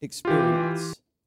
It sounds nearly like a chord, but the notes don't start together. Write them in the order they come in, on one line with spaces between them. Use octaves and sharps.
F4 G4 E3